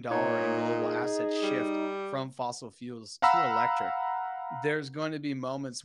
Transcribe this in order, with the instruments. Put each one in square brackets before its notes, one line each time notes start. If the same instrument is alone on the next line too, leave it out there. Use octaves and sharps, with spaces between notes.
[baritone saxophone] A#2 [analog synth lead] D#4 [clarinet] C#5
[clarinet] G#4
[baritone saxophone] G3
[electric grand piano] F5 F#5 A#5 B5 E6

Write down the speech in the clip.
dollar in global asset shift from fossil fuels to electric, there's going to be moments